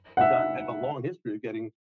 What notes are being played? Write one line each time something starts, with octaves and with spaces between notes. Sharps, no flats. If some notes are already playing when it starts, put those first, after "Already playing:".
F#5
E5